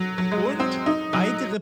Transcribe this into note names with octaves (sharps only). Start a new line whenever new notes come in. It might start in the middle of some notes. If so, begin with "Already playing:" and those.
Already playing: F#3
F#3
G#3
C4
D#4
F#3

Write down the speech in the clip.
Und weitere